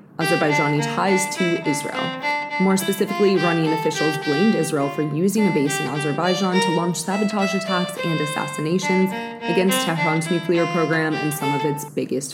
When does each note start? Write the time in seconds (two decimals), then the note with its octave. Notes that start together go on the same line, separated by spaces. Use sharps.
0.20 G4
0.49 D4
0.78 A#3
1.07 D4
1.36 E4
1.64 D4
1.93 C4
2.22 D4
2.50 D4
2.79 E4
3.08 F4
3.36 G4
3.65 A4
3.94 G4
4.22 G4
4.80 F4
5.37 D4
5.66 G4
5.95 G4
6.24 D5
6.52 A#4
7.10 E5
7.39 E5
7.67 D5
7.96 C5
8.82 D4
9.11 A#3
9.40 A#3
9.68 C4
9.96 D4
10.25 E4
10.54 F4
11.12 G4
11.40 A4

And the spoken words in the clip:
Azerbaijani ties to Israel. More specifically, Iranian officials blamed Israel for using a base in Azerbaijan to launch sabotage attacks and assassinations against Tehran's nuclear program and some of its biggest